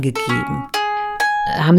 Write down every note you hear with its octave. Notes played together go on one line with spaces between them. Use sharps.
A4
C#4
G#4
G#5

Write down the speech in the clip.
gegeben. Haben